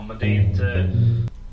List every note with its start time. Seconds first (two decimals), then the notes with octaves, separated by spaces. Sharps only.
0.23 G#2
0.40 F2
0.58 F#2
0.75 F#2
0.93 A#2